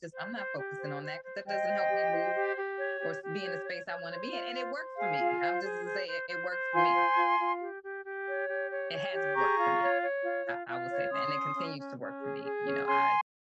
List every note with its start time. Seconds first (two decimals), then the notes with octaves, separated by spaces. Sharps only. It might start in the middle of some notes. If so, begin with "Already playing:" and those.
0.14 C5
0.36 C5
0.58 G4
0.80 C5
1.02 C5
1.24 C5
1.46 C5 D#5 G5
1.68 C5
1.90 G4
2.11 C5
2.34 G4
2.55 G4
2.77 C#5
2.99 G4
3.22 G4
3.43 C#5
3.65 C#5
3.87 C#5
4.09 C5
4.31 F4
4.53 C5
4.75 C5
4.97 G#4 F5 G#5
5.19 F4
5.41 C5
5.63 G#4
5.85 C5
6.07 C5
6.29 C5
6.51 C5
6.72 F4 G#5 C6
6.94 C5
7.16 F4
7.39 F4
7.60 G4
7.83 G4
8.04 G4
8.26 C#5
8.49 G4
8.70 C#5
8.92 C#5
9.14 G4
9.35 G#4 A#5 C#6
9.58 F4
9.80 C#5
10.02 C#5
10.24 F4
10.46 F4
10.67 F4
10.90 C#5
11.11 C#4 C6 D#6
11.34 C#4
11.56 C#4
11.78 C#4
12.00 C#4
12.21 G#4
12.44 G#4
12.65 C#4
12.87 C#4 G#5 C6